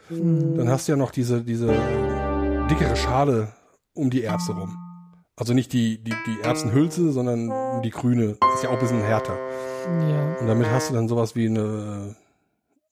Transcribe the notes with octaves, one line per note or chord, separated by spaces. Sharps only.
E3
C#2 D4 G4
F3
E4
D#3
C4
C3 C6
D#3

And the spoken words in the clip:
Mhm. dann hast du ja noch diese diese äh, dickere Schale um die Erbse rum. Also nicht die die die Erbsenhülse, sondern die grüne ist ja auch ein bisschen härter. Ja. Und damit hast du dann sowas wie eine